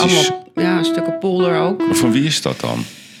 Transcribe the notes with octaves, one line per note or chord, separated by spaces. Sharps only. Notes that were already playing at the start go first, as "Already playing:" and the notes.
Already playing: F#4
E4
F#4
E4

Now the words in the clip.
Allemaal ja, stukken polder ook. Maar van wie is dat dan?